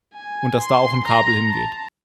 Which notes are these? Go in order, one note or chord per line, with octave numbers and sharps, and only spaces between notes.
G#5
C6
A#5
A5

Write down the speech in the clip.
und dass da auch ein Kabel hingeht.